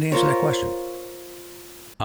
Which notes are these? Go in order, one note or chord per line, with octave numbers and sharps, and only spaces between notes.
F4 A#4 C5 C#5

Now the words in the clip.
to answer that question. Uh,